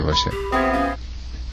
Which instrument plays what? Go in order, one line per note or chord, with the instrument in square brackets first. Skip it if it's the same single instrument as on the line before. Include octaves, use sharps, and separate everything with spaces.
[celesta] B5
[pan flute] G4
[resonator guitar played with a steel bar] F3 B3 C4 [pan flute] E5 [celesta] D#6 G#6
[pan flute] C#4 [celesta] F5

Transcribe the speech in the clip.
باشه.